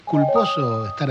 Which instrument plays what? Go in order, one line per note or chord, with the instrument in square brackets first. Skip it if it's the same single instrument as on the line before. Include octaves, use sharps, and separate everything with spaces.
[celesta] G#5
D#5
G5
C#5
D#6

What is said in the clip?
culposo estar